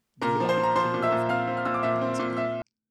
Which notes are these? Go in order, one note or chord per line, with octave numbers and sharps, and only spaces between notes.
A#2 A#4 A#5
F3
C5 C6
F3
A#5
F3 C5 C6
A#2
E5 E6
A#2
C4 F5 F6
C4
F6
A#2 E6
D6
A#2 E5 E6
C4
A#2
E5 E6